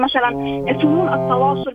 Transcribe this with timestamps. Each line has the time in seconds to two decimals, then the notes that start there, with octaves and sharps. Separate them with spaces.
0.24 C#3
0.62 C3 F3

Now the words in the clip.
مثلا فنون التواصل